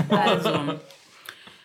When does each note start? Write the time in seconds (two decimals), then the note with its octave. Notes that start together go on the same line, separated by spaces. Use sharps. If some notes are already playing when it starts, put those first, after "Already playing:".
0.10 D#5
0.17 G#5
0.24 C#5
0.32 A#4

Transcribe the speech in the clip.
Also,